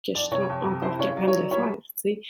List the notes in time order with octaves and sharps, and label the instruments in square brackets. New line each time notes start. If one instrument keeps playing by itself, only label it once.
[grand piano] F2 [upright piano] D5
[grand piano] C3 [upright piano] C#5
[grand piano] F2
C3
[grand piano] E4 [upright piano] C5
[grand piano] C#3 [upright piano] C#5
[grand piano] F#3 [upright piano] D5
[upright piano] C#5
[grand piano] F#3
[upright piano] D5
[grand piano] G3 [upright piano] C#5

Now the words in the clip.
que je suis encore capable de faire.